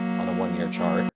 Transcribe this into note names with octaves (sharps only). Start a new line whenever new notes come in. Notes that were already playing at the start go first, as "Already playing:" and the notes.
Already playing: F#3 A#3
F#3 A#3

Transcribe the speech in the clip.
on a one year chart.